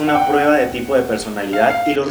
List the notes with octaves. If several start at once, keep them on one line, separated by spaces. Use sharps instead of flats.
F#5
G5
F#5
F5
F5